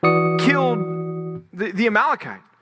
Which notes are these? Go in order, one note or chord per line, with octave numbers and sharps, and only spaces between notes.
E3 F#4 D5 D#6 C#7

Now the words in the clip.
killed the, the Amalekite?